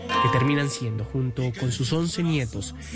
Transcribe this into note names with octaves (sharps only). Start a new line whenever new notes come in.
A#3 C4 F4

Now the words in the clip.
que terminan siendo, junto con sus once nietos,